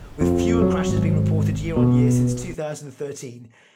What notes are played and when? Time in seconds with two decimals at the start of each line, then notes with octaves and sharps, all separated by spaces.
0.21 F2
0.62 F#3
0.89 G#1
1.76 B2